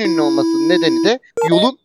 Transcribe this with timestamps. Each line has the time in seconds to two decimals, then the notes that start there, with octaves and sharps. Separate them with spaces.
0.05 E4
1.37 A#4 A5
1.52 D#5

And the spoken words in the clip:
ünlü olmasının nedeni de yolun